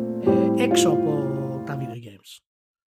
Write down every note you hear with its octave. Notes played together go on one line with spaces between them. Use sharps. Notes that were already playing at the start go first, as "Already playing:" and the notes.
Already playing: A#2 A3 C4
A2 G3 C4 G4
F4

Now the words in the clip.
ε, έξω από τα video games.